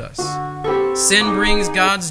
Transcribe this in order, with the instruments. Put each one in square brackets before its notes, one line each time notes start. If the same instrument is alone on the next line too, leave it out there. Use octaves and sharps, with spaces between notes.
[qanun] D3 F#4
[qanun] C4 B5 C#6 [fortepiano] G4 A4
[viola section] D#4 G#4 [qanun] F#5 [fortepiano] D6